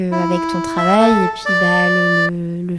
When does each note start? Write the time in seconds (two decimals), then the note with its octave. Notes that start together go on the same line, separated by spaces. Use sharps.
0.12 E4
0.77 E5
1.00 A4
1.46 D5